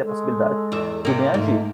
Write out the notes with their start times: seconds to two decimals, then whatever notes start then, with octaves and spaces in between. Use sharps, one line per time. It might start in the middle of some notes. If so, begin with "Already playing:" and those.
0.01 G#3 A4
0.72 E2 E5
1.05 C3 A#3 D#5
1.34 G#2 A3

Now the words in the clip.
a possibilidade do bem agir.